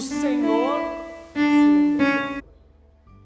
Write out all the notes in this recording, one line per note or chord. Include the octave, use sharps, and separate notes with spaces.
D4
E4
D4
C#4